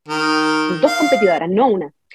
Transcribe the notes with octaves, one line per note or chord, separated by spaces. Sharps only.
D#3
F5